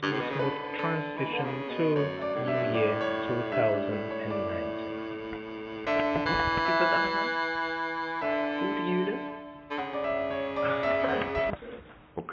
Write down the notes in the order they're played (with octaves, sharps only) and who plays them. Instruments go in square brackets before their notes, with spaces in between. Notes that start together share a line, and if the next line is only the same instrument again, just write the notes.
[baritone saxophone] G2
A2
B2
C#3
[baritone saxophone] D3 [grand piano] B4
[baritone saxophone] D3
E3
D3
C#3
B2
[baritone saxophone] F#2 [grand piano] C#5
[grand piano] D5
[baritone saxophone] A2
[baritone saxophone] G2 [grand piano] E5
[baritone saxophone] F#2
G2
[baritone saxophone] A2 [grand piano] D5
[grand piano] C#5
D5
[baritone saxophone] G2 [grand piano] E5
[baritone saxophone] A2
[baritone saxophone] G2 [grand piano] D5
[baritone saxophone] A2
[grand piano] C#5
D5
[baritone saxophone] D3 [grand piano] E5
[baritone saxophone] E3
[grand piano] E5
[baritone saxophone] D3 [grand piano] E5
[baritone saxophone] D3
[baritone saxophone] C#3 [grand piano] F#5
[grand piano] D5
E5
C#5
D5
E5
F#5
E5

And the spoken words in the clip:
and a smooth transition to New Year 2019. Ist das einfach mal? Gute Jule. Ok,